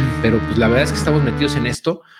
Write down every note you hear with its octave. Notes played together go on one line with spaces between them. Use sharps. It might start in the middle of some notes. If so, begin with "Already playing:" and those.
Already playing: D#2 D3 D#4
F4
B3
G#3
D2 D3 A#3
A#3
B3
D4